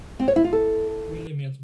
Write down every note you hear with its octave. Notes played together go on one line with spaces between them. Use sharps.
C4
C#5
E4
F4
A4